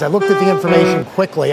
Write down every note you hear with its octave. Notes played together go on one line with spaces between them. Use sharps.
G4
E3 F#3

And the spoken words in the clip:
I looked at the information quickly.